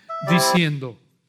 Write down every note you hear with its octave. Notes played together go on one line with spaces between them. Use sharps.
E5
G3 C4 E4 D5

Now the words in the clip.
diciendo,